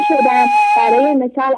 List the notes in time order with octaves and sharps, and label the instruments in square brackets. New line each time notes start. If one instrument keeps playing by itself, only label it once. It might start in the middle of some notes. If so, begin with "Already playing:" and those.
Already playing: [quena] G#5